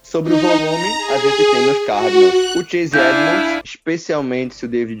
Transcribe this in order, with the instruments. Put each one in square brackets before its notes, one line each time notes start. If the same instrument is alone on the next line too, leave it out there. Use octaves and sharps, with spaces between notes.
[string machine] D#4
A#5
G#4
F#4
F#6
[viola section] D4 F5 G#5 [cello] E4 [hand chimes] G6